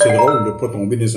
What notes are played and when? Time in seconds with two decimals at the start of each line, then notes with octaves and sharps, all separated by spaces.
0.01 D5
0.10 F#5
0.19 A#5
0.28 E6